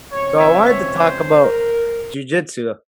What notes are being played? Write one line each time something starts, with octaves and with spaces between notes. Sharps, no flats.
C#3 F3 G#3 C4 C#5
E5
C#5
C5
A#4